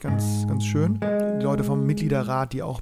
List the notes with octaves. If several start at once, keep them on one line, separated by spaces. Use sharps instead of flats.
G#2
G#3